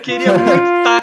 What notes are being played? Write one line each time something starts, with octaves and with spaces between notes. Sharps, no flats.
F4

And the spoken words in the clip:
queria muito estar